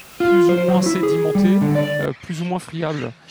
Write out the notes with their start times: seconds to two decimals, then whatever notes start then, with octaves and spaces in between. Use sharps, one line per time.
0.20 F4
0.49 C5
0.68 F#3
0.86 E4
1.03 G#4
1.35 G3
1.61 D3
1.75 D5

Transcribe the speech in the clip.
plus ou moins sédimentée, euh, plus ou moins friable.